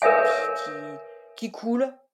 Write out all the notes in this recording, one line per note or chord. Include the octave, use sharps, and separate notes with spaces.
A#4 B4 C#5 E5 G#5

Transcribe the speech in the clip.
qui qui, qui coulent